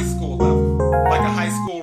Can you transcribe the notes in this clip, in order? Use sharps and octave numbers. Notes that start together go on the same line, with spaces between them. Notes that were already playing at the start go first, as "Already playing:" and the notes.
Already playing: C#2 C3 F#3 F4
D#2 C#3 G#3 F#4 A#4
G#4 C5
F5 G#5
F#5 A#5
A#2 G#3 G#5 C6